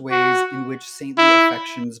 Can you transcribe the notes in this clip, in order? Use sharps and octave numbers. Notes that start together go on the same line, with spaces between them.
F#4
E4